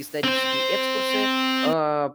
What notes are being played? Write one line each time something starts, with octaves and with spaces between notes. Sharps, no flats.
C4 C5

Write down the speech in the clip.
исторические экскурсы, э,